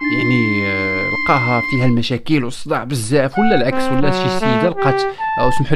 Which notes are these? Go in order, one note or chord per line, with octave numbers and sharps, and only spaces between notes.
D4 D#4 C6 A6
F#5
C4
F#3
A3
G4
A5